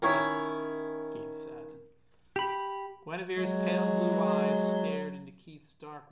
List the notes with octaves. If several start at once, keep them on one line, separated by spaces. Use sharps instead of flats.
D#3 C#4 E4 C#5
G4 B5
F#3 G#3